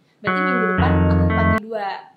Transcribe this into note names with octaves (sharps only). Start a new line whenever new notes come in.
F#3
F2 D#3
A3